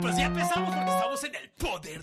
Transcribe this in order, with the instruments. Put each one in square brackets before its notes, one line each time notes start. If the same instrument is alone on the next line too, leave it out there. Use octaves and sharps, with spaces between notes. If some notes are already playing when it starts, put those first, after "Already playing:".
Already playing: [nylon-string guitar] F3
[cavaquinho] F#5
D#5
F4
[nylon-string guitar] F#3 [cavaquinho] F#4
[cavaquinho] F#5
C#5